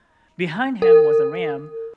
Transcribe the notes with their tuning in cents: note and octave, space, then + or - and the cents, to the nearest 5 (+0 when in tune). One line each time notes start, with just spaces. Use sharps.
A#4 -40